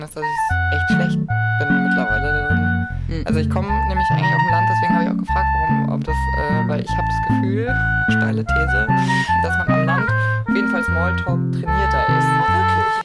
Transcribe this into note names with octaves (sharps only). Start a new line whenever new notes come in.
A#5
A5
F2 F#5
D#3 F#3 A3
A2 F#5
F#3 A#3 C#4
F#1
F#2 F3 A#3
F1
F2 C#3 A3
C#2 A5
A5
C3 D#3
A#5
A#5
A2 A5
F#3 A3 C#4
C#2 A5
C#3 A3
C2 A#5
A#2 F#3
A1 A5
A2 A3 C4
A1 F#5
A2 A3
C2 F5
F#5
C3 F#3 A5
A#5
F2 A5
F#5
C3 F#3 C4 D#5
C#5
A#4
A2 C5
A3 C4 A#4
F2
C3 F3
C#2 A4
C3 D#3
F#2